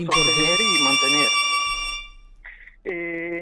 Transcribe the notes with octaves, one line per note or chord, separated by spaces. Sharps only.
D6 F7